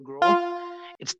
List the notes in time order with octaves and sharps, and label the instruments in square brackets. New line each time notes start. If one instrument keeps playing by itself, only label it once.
[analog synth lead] F4